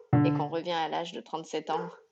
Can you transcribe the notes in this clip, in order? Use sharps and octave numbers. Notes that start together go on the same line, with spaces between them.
D3